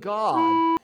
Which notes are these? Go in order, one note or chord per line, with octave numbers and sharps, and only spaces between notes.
E4